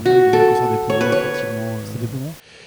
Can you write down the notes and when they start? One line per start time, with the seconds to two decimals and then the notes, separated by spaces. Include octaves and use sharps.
0.06 F#4
0.33 A4
0.90 C#5
1.01 B4
1.12 C#5